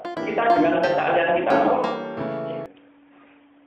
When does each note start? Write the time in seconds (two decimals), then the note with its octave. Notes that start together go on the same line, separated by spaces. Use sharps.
0.05 F4
0.16 E3 A#3 D4 E4 G4
0.50 F4
0.83 D3 A3 C#4 E4 G4
1.50 E3 G3 C#4 D4 A4 C#5
1.84 A#3
2.17 C#3 E3 A3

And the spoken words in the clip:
kita dengan kesalahan kita kok.